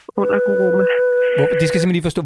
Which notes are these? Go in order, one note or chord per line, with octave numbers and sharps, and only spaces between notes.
B4